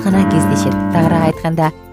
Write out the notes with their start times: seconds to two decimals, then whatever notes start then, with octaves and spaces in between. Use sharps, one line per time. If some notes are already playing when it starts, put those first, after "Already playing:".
Already playing: A2
0.14 G2
0.96 A2